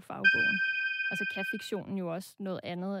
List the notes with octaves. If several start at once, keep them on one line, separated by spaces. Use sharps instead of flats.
G6 D#7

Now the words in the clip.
fagbogen. Og så kan fiktionen jo også noget andet.